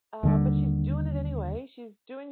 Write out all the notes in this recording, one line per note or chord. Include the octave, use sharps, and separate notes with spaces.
D#2 D3 G3